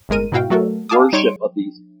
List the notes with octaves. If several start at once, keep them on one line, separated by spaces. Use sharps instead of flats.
G1 A2 G#3 A#4 D#7
G#2 B2 E4 F#4 F5 G5
F#3 A3 F#4 A4 A#4
F5 G#5 A5 D6 D#6
G3 D#4 C#5 C6 C#7 D7